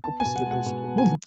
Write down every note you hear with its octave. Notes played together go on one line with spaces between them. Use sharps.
B3 A5
G#5
B2
F#5
G#3 F#5
B2
B3
G#5